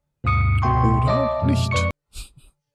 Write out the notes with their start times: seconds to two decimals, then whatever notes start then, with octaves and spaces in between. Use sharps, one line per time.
0.24 D2 G2 B2 D#6 C#7
0.62 C#2 B2 E5 G5 C6 C#6
1.07 C#5 D#5 E5 A5 D6
1.42 F2 B2 G#3
1.71 F2 B4 D5 C#6 C#7